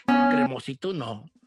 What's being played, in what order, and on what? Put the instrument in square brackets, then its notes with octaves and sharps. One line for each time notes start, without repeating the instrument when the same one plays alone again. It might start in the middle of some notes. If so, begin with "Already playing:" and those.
[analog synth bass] B3 [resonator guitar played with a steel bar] C#4